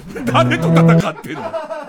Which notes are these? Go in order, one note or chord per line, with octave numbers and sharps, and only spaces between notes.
B2
E3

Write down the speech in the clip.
誰と戦ってんの？